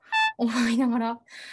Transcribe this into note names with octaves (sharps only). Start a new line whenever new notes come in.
A5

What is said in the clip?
思いながら。